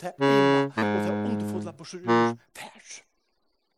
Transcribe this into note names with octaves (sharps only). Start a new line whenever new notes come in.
C#3
A2
G#2
A#2